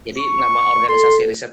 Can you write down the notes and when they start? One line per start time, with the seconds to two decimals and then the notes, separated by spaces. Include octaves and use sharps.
0.19 C#6
0.89 A4 C6